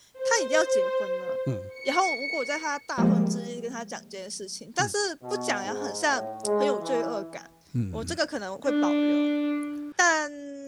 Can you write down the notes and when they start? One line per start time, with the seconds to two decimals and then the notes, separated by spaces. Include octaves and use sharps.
0.18 C5
1.75 C#7
2.98 F3 G3 G#3 A#3
5.22 B2
5.63 G#2
6.09 A2
6.44 G#3
6.80 E3
8.66 D4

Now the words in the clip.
他已经要结婚了。嗯然后如果在他大婚之夜跟他讲这件事情，但嗯是不讲也很像很有罪恶感，嗯，我这个可能会保留。但